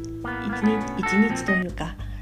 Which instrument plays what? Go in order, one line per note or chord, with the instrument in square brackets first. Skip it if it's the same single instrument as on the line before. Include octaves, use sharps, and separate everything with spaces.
[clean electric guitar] A#3 B3
A#3 B3
A3 B3 C#4
F#4 A4
F2 A#2 C4
D#5